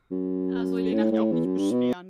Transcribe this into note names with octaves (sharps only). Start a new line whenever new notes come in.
F#2
A2
A2
E2
F#2
G2
B2